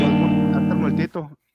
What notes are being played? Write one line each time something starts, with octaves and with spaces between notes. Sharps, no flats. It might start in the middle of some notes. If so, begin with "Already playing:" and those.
Already playing: G2 D#3 A#3 D4